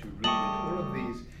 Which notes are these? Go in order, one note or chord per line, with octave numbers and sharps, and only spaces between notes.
G3 A3 G4 D#5 A5 C#6 F#7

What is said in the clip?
to read it. All of these